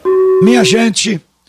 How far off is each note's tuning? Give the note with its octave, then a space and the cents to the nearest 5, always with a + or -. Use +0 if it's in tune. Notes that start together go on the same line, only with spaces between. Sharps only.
F#4 +30